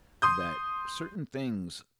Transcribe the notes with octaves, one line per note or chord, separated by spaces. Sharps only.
C6 D#6 G6